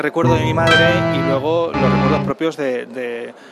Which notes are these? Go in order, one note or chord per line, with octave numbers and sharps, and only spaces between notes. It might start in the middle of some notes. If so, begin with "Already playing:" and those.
D#2 G#2 B2 A#5
E3 E5 G5
D2 C#3 G3 G#3 D4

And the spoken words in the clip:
recuerdo de mi madre y luego los recuerdos propios de, de,